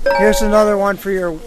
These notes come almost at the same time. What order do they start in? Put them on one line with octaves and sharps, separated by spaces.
C#5 A#5 G#5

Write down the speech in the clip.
Here's another one for your